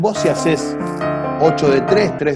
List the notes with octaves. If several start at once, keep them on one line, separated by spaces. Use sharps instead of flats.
D2 D#5
C4
D3
F3
D2 D#5
C4
D3 F5
F3
C2 D#5